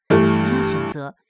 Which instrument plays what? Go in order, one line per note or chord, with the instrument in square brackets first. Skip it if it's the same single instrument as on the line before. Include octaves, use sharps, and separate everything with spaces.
[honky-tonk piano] G2 E3 A3